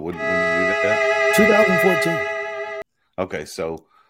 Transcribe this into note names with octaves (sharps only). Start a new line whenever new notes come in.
G#4 E5